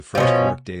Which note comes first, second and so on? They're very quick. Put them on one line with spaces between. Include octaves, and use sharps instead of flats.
F3 D3 B2 C#4